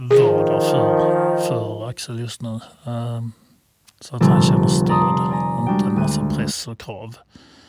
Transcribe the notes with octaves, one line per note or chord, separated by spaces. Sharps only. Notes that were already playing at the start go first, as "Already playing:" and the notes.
D#3 F3 G#4
F1 A#1 D3 G3 A4 A5
D5 D#5 A5 A#5 C6 D#6
D5 G#5 A#5
G3 G#3 D4 F#4 G5
D2 F#6 D#7